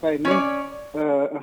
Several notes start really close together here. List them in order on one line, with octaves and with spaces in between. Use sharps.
C#4 C#5 D5